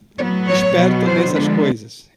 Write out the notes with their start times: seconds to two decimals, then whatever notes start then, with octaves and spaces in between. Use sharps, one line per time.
0.18 A2 F#3 B3 C#5
0.47 C#5
0.76 B2 F#3 B3
1.05 C5
1.34 D3 F3 G#3 B3 B4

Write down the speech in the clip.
esperto nessas coisas.